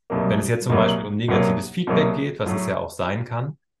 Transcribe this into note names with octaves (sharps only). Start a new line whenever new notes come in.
C2 B2 F#3 A#3
C2 B2 F#3 A#3
C2 B2 F#3 A#3
C2 B2 F#3 A#3
A2 F#3 A3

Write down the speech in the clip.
Wenn es jetzt zum Beispiel um negatives Feedback geht, was es ja auch sein kann,